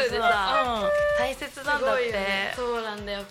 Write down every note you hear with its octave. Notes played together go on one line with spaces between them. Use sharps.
F5
D#5
D5